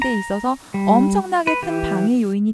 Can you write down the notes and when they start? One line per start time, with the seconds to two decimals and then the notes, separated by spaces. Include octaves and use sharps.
0.02 A#5
0.74 G3
1.47 B4
1.63 E3 G4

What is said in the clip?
데 있어서 엄청나게 큰 방해 요인이